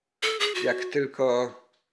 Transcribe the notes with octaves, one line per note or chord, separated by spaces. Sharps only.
A4
G#4
F#4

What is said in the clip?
jak tylko